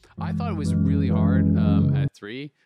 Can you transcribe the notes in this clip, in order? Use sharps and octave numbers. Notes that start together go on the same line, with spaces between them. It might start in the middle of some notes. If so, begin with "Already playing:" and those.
Already playing: G#1
F#2 E3 G#3
G#1
F#2 E3 G#3
G#1
F#2 E3 G#3
G#1
F#2 E3 G#3
C#3